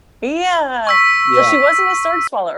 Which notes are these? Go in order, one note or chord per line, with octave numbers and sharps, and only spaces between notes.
C#6 E6 B6